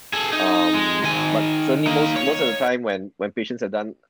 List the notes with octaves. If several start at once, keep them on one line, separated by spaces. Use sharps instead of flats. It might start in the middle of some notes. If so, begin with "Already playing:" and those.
G#4 A4
D#4
G#3
D#3 G#5
A#3 D#4
C#5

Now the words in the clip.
Um, but certainly most most of the time when when patients have done